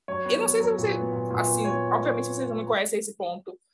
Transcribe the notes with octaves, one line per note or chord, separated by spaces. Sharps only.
F#3 C#5
B3 B4
F#3
F#3
A#2
B3
A#2
A#2
B3
B3 C#5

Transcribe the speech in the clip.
eu não sei se você, assim, obviamente vocês não me conhecem esse ponto,